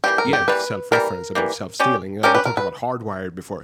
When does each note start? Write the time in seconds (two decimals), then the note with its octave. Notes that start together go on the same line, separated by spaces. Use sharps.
0.04 E3 G3 A#3 G4
0.18 A#4
0.33 G4
0.48 E3 G3 A#3 B4
0.92 E3 G3 A#3 A#4
1.35 E3 G3 A#3
1.79 G3 C#4 G4
2.23 G3 C#4 G4 A#4
2.35 B4
2.45 A#4
2.57 B4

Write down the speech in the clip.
Yeah. A bit of self-reference, a bit of self-stealing. Uh, we talked about Hardwired before.